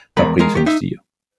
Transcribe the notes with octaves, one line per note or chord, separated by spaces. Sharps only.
E2 G#3 A#4 B5
G#3 G#4 A#4
D#3 F#4 G4
D#4 E5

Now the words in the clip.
når priserne stiger.